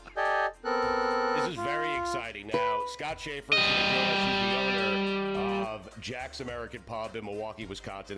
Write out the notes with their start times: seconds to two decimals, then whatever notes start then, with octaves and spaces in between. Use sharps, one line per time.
0.17 G4 A4 D5 D#5 G#5 G6
0.65 B3 C4 A4 A#4 F#6
1.57 F4
2.54 B4
3.53 G3 D#5